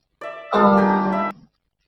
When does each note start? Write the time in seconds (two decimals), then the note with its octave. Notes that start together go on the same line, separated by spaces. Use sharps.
0.21 D5 E5
0.53 A#3 B3 F4 A4
0.77 D4 D#4 G4 G#4
1.12 E5 B5